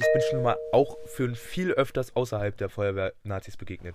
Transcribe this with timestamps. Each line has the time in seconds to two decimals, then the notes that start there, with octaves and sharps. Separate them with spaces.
0.01 A#4 D#5 A#6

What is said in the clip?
Ich bin schon mal auch für viel öfters außerhalb der Feuerwehr Nazis begegnet.